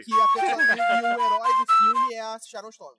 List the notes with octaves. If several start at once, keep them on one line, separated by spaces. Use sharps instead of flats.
C#6
G5
G#6
F5
F5
B5
C6
E6
C6